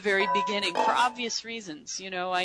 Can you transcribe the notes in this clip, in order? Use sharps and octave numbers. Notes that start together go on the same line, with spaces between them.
C#5 F5 B5
D#5 G#5 A5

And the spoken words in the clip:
very beginning for obvious reasons. You know, I